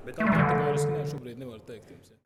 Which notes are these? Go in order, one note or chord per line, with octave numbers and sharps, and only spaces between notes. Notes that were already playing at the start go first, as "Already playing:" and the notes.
A3
G3
E3
D3